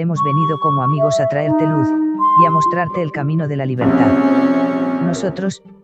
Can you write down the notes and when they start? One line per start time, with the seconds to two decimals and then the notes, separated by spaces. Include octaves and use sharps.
0.17 C#6
0.98 E5
1.45 D#4
2.19 C6
3.81 A#1 C3 C#4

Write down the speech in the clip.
hemos venido como amigos a traerte luz, y a mostrarte el camino de la libertad. Nosotros,